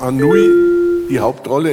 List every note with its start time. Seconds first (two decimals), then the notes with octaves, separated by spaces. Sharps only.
0.19 A4
0.31 F4
0.42 F4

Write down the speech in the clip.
Anouilh die Hauptrolle